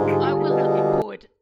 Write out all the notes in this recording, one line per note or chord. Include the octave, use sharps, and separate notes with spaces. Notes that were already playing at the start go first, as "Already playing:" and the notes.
Already playing: G#2 D3 G3 D4 F4 G#4
B2